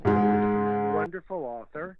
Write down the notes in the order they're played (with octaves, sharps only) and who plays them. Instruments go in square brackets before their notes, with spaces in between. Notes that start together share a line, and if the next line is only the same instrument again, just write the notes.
[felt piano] G#2 G#3